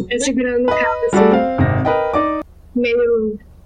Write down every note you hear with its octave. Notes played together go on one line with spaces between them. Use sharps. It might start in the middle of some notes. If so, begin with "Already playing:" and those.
B4 D#5
G3 F#4 G#4 A4 D5
C4 F5
G#1 C3 A#6
A#4 B4 D#5 G5
D#4 D5 D#5 D6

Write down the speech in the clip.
É segurando no cabo, assim. Meio